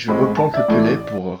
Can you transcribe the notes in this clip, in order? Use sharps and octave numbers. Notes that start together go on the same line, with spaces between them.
A1 A2 G#3 C4 B5
A5
E5
D5
A1 A2 E3 A3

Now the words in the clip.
je replante le piolet pour